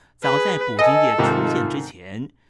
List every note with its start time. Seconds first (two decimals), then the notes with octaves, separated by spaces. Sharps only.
0.23 G#4 B4
0.79 A4 D#5 G#5
1.18 G#2 C3 D#3 F4